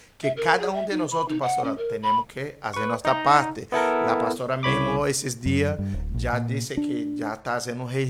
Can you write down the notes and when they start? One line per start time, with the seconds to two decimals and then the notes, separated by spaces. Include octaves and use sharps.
0.23 E5
0.37 A#4
0.60 G#4
0.74 E5
0.91 D#4
1.11 B5
1.28 D#4
1.42 F#5
1.64 C#4
1.78 A#4
2.03 B5
2.74 B4 C#6
3.05 D#4 D#5 A#5
3.72 B3 E4 A4 A#4
4.63 C2 C#5 B5 D6
5.46 F#2
5.79 G2
5.94 D1
6.14 A#1
6.33 A#2
6.77 D4